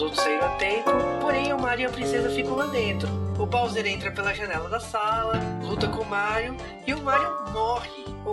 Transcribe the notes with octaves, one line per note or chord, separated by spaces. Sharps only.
C#5 G5
G#5
F3 D4 C#5 E6
C#3
F#2 G3 D4 C#5
A2 F3 A4 F#5
D2 G#2 F4
D5 C#6 D#6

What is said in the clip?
outros saíram a tempo, porém o Mario e a princesa ficam lá dentro. O Bowser entra pela janela da sala, luta com o Mario e o Mario morre. O